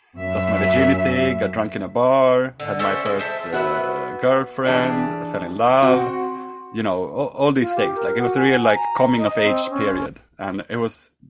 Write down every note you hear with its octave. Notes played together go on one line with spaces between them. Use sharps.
F#2 E5
D3
C#4 A4 C5 E5
G#3
C5 E5 A5
B3 F#4 B4 E5
E3 D4 G4 G#4 D5
C4 F#4 F#5
F4
G4
A#4
F#4
G#5
G#5
A#5
D#5
C4
C#4